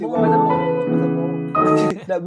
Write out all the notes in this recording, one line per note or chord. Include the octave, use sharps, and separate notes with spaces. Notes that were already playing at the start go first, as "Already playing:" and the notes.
C#3 E3 B3 A4 A5
B4 B5
C#3 E3 B3
D#3 F#3 A3 D#5 D#6